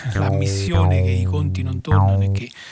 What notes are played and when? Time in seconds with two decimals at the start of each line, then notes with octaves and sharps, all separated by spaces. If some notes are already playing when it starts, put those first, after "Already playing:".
0.15 G2
0.74 F#2
1.91 G2